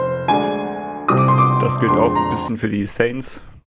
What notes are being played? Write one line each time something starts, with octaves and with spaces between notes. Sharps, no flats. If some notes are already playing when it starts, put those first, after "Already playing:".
Already playing: F1 C5
D2 D3 G#3 D4 G#5
C2 C3 G3 C4 D#6
D6
C6
D6
F2 D3 G#3 C6
A#5